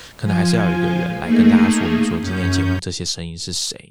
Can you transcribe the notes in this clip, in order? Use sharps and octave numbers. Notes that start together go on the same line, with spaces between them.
F3 F4 G#5
A3 A#3 D#4 G#4
F#2 C#4 G6